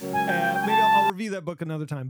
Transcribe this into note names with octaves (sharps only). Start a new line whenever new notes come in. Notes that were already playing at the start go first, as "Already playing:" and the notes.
Already playing: C#2 C#3 F#3 A#3
G#5
G5
G5
G5
G#5
A5